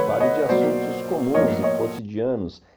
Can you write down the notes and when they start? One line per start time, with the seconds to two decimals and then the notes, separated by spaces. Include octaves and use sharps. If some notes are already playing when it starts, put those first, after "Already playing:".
Already playing: D3 F3 A3 B4 C#5
0.20 C#5 D#5
0.49 B2 F#3 A#3 C5 D5
1.34 A2 F3 A#3 C#5 D#5
1.63 C#5 D#5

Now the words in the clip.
fale de assuntos comuns e cotidianos,